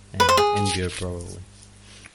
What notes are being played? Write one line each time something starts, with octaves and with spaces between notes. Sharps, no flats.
B4
C5
G#4